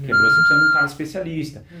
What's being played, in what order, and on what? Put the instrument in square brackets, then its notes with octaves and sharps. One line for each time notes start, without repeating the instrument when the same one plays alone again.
[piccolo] F6